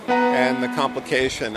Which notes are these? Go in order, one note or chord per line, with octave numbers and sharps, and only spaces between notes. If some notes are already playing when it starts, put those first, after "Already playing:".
B3 B4 F#5 A#5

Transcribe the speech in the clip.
and the complication.